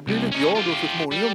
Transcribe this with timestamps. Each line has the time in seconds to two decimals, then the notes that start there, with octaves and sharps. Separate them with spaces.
0.07 C2
0.32 C#4 D#4
0.55 F4 G4
1.11 G3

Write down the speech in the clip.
blir ett ja då så småningom